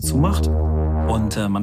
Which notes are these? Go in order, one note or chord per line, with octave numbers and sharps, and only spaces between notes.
D#2